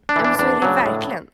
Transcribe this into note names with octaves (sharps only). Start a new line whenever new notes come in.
D4
E3
D4
E2 D4
C#3 F#3
A2